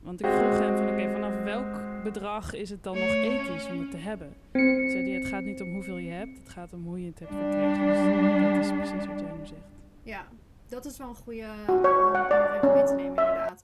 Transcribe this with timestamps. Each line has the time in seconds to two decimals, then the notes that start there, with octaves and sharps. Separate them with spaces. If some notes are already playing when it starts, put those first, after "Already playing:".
0.24 G#3 C4 F#4 G4
2.91 A3 C#5
3.37 C#4
4.55 C4 C#7
7.27 G3 D4
11.69 F#4
11.84 C#5
12.15 F#5
12.31 D5
12.63 C#4
13.18 E5